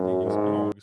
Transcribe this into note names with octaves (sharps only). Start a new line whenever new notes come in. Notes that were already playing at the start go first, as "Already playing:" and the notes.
Already playing: F#2
G#2